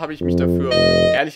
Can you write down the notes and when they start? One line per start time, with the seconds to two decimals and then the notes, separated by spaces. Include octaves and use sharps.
0.20 F2
0.71 F1 D#5